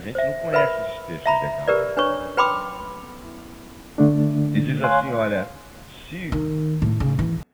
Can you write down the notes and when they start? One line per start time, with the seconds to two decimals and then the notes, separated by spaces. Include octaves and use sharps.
0.15 C5 E5
0.53 A#4 B4 E5 B5
1.26 E5 A#5 B5
1.68 G4 A#4 B4 D5
1.97 D4 B4 C#5 C#6
2.37 B4 G5 B5 C6 D6 E6
3.98 D3 A3 D4
4.84 C#5 F5 G#5 C6 F#6
6.32 D#3
6.82 A2
7.00 C#3
7.19 E3